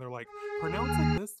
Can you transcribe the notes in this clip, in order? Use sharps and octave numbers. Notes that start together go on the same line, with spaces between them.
G#4
D#2 G#4 F6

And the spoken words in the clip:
they're like, "Pronounce it this